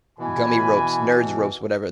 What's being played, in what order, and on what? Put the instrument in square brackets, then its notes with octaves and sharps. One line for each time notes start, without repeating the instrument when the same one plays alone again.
[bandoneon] B2 E3 [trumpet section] G#5 B5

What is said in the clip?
gummy ropes, nerds ropes, whatever.